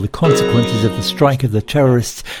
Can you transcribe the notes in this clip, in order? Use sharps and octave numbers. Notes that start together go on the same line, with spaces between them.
F#3 C4 D#4 G#4 A#4 B4